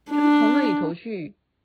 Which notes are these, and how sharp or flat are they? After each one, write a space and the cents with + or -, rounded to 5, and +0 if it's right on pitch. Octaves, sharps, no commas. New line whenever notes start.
D4 +5